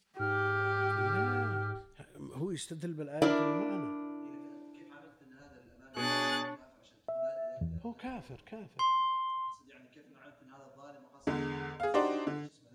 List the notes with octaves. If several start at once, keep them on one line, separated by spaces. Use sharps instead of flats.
G#2 G4 F6
D4 E4 A#4 D5
B2 D4 G#4 C#5 F#6 A6
E5
E2
C6
E2 D3 G#3
G#4 F5
D4 D#4 F#4 G4 C5 D5
D3